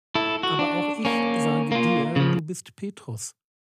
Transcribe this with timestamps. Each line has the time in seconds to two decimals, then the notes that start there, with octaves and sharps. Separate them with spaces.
0.15 E4 A4
0.43 F#4
0.59 D4
1.05 A#3 C#4
1.72 A#3 F4
2.16 C#3 F3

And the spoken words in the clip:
Aber auch ich sage dir, du bist Petrus,